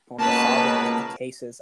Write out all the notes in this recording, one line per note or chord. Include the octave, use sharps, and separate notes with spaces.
C#2 B2 A#3 B4 A5